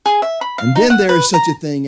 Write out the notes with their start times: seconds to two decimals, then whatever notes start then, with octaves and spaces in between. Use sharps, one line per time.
0.06 G#4
0.22 E5
0.41 B5
0.58 F5
0.75 D#4
0.90 F#5
1.09 B4
1.34 A#5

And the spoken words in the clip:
and then there is such a thing